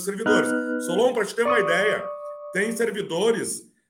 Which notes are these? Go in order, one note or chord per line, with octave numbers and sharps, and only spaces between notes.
B3 D#4 B4 F6 F#6
D5 C#6 D#6